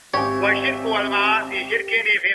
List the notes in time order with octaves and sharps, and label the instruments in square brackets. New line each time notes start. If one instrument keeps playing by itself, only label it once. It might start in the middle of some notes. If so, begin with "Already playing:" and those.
[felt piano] G#1 G#5 [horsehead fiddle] C4 E5 [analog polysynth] G4 [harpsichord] C#5